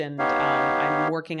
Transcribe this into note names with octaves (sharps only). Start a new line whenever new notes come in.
B3 D#4 G4 C#5 F5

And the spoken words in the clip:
And um, I'm working.